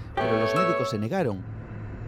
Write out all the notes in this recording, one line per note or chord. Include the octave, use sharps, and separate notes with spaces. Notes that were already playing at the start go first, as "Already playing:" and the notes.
A3 B3 G4 C#5
E6